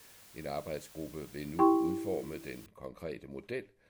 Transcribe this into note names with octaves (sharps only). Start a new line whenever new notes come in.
E4 G4 G5 C6 C#6